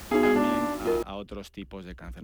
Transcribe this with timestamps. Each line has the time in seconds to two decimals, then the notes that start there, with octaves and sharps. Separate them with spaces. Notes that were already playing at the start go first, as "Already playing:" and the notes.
0.11 B3 D#4 F#4 G#4
0.23 G#4
0.36 D4
0.85 A#3 F4 A#4